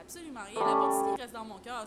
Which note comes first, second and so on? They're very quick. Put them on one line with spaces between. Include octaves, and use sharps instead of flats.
A3 G3 C#4